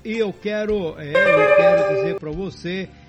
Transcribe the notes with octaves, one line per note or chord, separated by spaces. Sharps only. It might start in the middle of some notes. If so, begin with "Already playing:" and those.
C5
D5
G#4
D5
G4